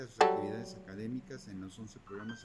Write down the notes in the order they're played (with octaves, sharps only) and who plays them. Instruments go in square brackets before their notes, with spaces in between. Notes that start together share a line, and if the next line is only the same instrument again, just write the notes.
[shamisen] F#3 G3 A4